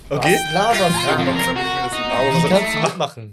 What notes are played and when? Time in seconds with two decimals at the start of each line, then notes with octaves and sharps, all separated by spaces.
0.24 G5
0.72 F4
1.18 F2
1.36 A#4
1.56 F#4
1.93 D#4
2.53 A3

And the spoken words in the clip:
Okay? Was laberst Mitmachen, du? damit ich mir das nicht Wie was- kannst du mitmachen?